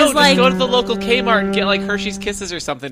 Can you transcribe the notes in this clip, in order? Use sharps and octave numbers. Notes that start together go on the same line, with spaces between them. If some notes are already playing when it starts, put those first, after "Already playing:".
F#3
G3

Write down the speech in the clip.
is just like- go to the local Kmart and get like Hershey's Kisses or something